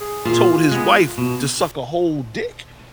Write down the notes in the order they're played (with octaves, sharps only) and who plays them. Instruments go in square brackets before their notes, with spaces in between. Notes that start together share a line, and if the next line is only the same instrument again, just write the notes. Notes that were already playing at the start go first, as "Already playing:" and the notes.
Already playing: [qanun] G#4
[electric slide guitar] A#2 [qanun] F4
[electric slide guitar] G#3 B3
B2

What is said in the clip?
Told his wife to suck a whole dick.